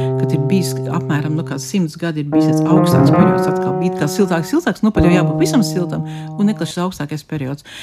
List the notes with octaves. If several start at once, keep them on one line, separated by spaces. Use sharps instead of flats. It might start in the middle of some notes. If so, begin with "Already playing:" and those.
Already playing: C3
D#3
D#3
F3
C3
C#3
D#3
F3
F#3
D#3
F3
D#3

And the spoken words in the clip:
ka ir bijis apmēram nu, simts gadi, ir bijis augstāks periods, atkal bija kā siltāks, siltāks, nu pat jau jābūt visam siltam un neklašs augstākais periods.